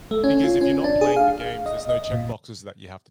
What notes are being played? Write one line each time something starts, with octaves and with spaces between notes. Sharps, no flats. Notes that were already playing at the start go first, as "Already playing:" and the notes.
A3
C#4
F4
C#4
D4
G#4
F5
D#5
D#5
A#2